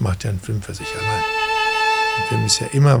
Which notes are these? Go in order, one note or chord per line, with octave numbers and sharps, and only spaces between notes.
A4 A5